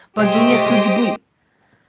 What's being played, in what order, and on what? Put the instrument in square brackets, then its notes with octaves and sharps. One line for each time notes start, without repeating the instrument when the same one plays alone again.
[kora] G#3 [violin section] G4 C5 D#5 G5
[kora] A3
A3
G#3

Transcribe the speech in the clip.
богиня судьбы.